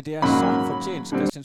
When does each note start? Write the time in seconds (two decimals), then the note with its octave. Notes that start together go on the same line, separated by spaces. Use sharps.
0.22 G#2 D#3 F#3 A#3 C#4 B5
1.12 D3 G3 C4